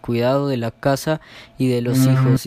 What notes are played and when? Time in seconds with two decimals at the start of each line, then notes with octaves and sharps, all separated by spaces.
1.83 C3